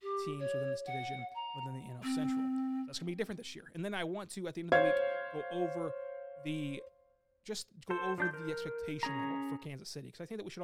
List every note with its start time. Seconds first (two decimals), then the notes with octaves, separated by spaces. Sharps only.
0.01 G4
0.39 C#5
0.87 F#5
1.35 A#5
2.03 C4
4.72 C5 C#5 F5 G#6
7.90 A4 C5
8.18 F3 D4 G6
8.34 A#4
9.03 C#4 G#4 A#5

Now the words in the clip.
teams within this division, within the NL Central. So that's going to be different this year. And then I want to, at the end of the week, go over the just go over the expectation level for Kansas City because I think that we should